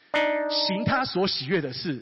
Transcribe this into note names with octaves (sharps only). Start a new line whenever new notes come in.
D4 D#4